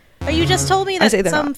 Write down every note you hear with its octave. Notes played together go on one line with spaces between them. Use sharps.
F2
E2
C#3